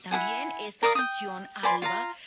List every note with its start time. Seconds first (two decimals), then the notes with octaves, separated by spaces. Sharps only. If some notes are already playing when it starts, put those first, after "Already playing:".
0.11 E4 G#4 F#5 G#5
0.83 A#4 D5 F5 D#6
0.95 G5 D#6
1.63 B4 D5 G#5 C6
1.82 F4 F5 A#5